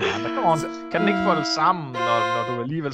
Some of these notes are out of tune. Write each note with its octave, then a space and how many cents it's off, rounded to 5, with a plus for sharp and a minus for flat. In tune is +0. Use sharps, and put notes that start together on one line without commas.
A#3 +0 E4 +15
E4 -20 F5 +0
F4 +15 C5 +0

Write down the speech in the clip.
de andre. Come on, kan den ikke folde sammen, når, når du alligevel